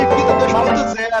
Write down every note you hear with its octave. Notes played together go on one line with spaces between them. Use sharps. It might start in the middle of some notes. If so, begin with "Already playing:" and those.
Already playing: F2 G4 B4
G1 A4 C5
C3 C5 E5
C3
A3 D5 F5